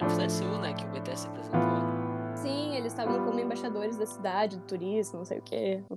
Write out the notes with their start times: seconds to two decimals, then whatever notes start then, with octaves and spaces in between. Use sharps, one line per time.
0.01 A2 F3 A3 D4
1.53 A2 E3 B3 F4 B4
3.05 G3 B3 F4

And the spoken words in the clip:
no aniversário de Seul, né? Que o BTS se apresentou. Sim, eles estavam como embaixadores da cidade, do turismo, não sei o quê, uma